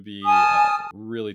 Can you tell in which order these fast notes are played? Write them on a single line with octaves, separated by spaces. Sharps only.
D#6 G#5 A5 F6